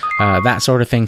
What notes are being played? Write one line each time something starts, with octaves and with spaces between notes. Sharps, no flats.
D#6
C7
C#6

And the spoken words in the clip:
uh, that sort of thing.